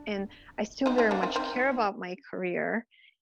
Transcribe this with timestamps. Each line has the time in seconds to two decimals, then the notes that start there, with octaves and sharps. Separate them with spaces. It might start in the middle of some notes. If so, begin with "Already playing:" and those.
Already playing: D4
0.86 C4 D#4
0.98 C4 D#4
1.11 A#3 D4
1.23 C4 D#4
1.36 C4 D#4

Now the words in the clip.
And I still very much care about my career.